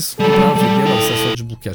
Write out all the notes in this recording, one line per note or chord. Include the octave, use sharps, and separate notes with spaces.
F#3 G3 A4
G3 A4
E4 G5